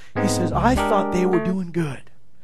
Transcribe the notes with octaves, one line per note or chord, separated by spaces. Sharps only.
G#2 G#3 B3 C4 D#4
C#2
G#3 D4 G4 G#4 A#4
A3